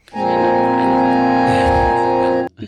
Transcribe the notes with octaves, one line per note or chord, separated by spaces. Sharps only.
F2 A#2 C4 G#5 A#5